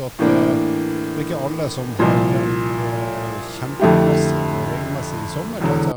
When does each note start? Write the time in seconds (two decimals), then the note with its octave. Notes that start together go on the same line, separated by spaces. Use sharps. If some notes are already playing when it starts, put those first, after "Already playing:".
0.19 A2 E3 A#3 D4
1.99 C2 A#2 F3
3.79 F2 D3 A3 E4 G4
5.60 E1 E2 D3